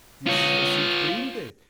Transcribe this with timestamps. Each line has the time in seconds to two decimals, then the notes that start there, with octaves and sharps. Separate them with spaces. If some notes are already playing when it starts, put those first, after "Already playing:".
0.27 F4 C#5